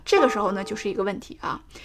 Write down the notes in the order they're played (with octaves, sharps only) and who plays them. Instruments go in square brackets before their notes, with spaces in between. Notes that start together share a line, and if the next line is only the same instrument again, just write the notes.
[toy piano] E4 A4 G5 A#5 D#6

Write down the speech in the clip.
这个时候呢，就是一个问题啊。